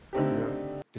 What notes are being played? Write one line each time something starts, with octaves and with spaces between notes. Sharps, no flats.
D3 A3 C4 D#4 G4